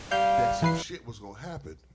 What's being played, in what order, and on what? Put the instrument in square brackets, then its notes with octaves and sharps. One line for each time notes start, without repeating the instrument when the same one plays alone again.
[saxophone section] G3 F5 [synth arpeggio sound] G6
[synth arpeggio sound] E3 B4 C7